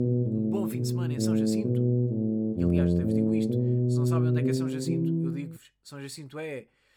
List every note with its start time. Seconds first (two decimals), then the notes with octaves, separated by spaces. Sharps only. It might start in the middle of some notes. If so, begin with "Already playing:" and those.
Already playing: B2
0.25 A2
0.72 B2
1.17 A2
1.64 B2
2.10 A2
2.56 F2
3.02 A2
3.49 B2
4.41 C3
4.87 E3